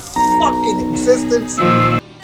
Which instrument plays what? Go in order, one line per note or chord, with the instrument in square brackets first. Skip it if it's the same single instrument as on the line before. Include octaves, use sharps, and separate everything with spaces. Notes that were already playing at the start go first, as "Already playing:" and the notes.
[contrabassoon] B1 [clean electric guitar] A#5
[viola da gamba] A#2 D#3 F3 [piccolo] E6